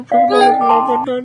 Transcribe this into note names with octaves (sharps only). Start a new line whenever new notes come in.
D5 F5
D#4 A4 C5 D#5 G5
D6
A5 C6